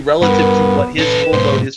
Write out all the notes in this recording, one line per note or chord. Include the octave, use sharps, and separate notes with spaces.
G2 B3 A#4
C#4 A4 B4
G#2 B2 C5